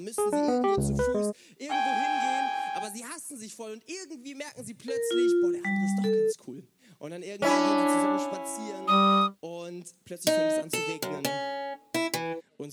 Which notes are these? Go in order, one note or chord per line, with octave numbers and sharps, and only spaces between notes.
G#4
D4
B3
G4
C#2
B4
G#3
G5 G#5
A#4
F4
G3
A4
C#4 D4 E4
G3 D#6
D#4
A4
F#2
C#4
E4
E3